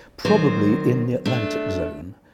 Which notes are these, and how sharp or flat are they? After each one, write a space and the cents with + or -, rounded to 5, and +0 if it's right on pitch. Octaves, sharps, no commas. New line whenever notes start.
D#3 -30 F#3 +0 C5 +0
A3 -20 D4 +0